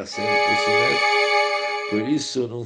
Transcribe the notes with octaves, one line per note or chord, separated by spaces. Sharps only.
G#4 D5 C#7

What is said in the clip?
acende por si mesmo. Por isso não